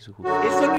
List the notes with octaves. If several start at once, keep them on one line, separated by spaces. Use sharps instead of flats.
F#2 D3 F#3 F#4